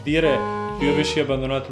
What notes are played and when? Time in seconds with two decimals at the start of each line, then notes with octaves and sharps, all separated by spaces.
0.25 G#3
0.78 F#3 A4 A#4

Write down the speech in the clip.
dire, se io avessi abbandonato